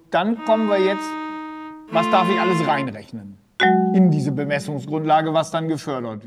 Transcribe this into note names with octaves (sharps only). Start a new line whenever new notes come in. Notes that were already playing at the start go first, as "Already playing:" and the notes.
D#4
A3 F4
F#3 G#3 F#4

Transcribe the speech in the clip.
dann kommen wir jetzt, was darf ich alles reinrechnen in diese Bemessungsgrundlage, was dann gefördert